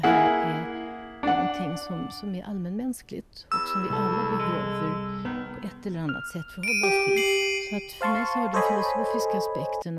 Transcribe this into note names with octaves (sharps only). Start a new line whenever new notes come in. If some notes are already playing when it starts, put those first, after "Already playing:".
A#3 E4 G#4 F#5
D4 F#5
E2 E6
C2 A4
G#3
D#3 B3
F6
D7 D#7
G4
C7 F#7
C5 F5 A5 C6 C#6
A4 C5 C#5 D#5 G#5 B5